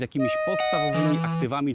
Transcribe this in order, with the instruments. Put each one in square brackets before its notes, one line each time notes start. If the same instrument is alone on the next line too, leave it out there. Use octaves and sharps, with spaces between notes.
[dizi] D#5
[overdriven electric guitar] F#5
E3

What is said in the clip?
jakimiś podstawowymi aktywami,